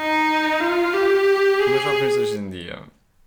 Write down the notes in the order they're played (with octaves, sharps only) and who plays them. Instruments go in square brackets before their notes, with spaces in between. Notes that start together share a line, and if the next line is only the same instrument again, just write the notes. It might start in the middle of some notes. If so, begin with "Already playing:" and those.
Already playing: [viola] D#4
F4
G4
G#4